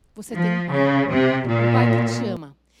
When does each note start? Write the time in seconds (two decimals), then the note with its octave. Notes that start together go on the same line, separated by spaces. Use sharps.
0.35 F3
0.72 C#3
1.10 C3
1.48 A#2